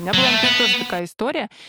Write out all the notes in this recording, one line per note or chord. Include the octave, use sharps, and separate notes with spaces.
F#3
A3
A3
B3